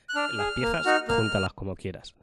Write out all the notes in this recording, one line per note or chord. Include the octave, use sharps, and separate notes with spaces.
F#6
D4 F6
G#4
A#3
D#4 F#4
A#3 F6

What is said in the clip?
las piezas, júntalas como quieras.